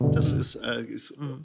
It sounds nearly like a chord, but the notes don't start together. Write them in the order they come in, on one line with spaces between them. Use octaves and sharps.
B2 D3 G2 E2